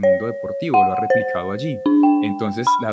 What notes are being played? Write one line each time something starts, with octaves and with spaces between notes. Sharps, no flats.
C#5
F#5
C5
D4
G5
B5